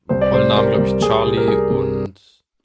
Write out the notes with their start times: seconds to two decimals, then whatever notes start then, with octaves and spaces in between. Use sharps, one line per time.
0.09 C2 C5
0.21 D5
0.32 C3 C5
0.56 G3 A#4
0.78 C2
1.01 C2 G#4
1.25 C3
1.37 A#4
1.47 G3 G#4
1.70 C2